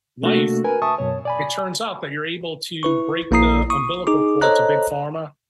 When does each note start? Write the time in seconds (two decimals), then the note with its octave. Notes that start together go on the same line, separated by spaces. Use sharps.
0.23 C3 A3 A#3 D4 F#4 A4
0.64 A#4 B4 G#5
0.82 E5 A5 C#6 D#6
0.98 F#2 B2 C#5
1.25 D5 G#5 B5
2.83 E4 B4 C#6
3.31 A#1 A#3 E4 A#5 D#6 C7
3.70 C#6 D#6
4.07 D#4 G#4 D6
4.41 A4 C5 C#5 D#5 A#5 F#6